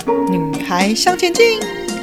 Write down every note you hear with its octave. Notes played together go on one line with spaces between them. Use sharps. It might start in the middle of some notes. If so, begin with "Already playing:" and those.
C#4 A#4 A#5